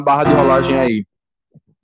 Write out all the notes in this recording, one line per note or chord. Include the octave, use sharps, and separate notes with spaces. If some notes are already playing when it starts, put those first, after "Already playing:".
C2 C3 F3 C4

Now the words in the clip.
barra de rolagem aí.